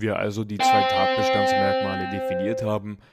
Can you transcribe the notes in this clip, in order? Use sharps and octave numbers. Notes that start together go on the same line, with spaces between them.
C5 G5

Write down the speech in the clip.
wir also die zwei Tatbestandsmerkmale definiert haben,